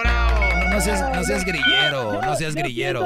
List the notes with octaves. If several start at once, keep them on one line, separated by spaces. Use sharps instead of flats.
A#1
C#7
F#6 D7 G7